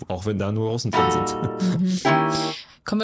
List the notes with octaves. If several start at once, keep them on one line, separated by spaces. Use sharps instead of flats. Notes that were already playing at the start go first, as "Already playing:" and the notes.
A#2 G3 D#4 F#4 A4
D#3 E3 A#3 C#4 E4 G4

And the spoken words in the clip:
auch wenn da nur Russen drin sind. Mhm. Kommen